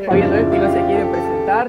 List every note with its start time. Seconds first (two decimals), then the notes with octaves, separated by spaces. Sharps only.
0.11 F2 C#3 F3 D4
0.24 E4
0.38 E4
0.52 F4
0.62 G4
0.72 G4
0.83 G4
0.94 A4
1.04 G4
1.13 A4
1.24 A4
1.35 G4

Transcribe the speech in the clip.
está viendo esto y no se quiere presentar,